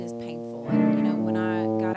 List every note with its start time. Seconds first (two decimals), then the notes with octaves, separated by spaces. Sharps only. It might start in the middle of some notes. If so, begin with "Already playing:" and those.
Already playing: A#2
0.63 C3 D#3 F#3 A3 D4
1.17 A2